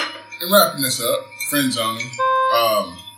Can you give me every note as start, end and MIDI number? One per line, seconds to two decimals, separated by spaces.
2.19 2.56 72